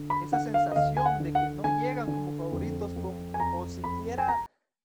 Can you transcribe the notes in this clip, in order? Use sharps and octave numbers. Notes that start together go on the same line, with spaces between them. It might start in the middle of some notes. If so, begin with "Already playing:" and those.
Already playing: D3
B5
D3 F#5
F5
D#5
D2 F5
G#5
F#5
D3
F#5
D3 G#5
D3
F2
F2
G#5
F2 A#5
F2 B5
G#5
A#5